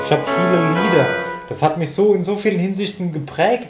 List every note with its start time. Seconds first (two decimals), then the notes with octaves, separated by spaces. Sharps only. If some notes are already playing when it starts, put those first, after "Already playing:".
Already playing: C#3 F3 G#3 B4
0.26 B2 A3 C#4 C#5
0.74 F#2 C#3 F3 B4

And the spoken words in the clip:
Ich habe viele Lieder. Das hat mich so in so vielen Hinsichten geprägt.